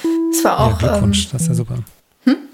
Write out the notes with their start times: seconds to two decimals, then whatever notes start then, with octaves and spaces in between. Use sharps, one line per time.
0.04 E4
0.59 E2
1.40 E3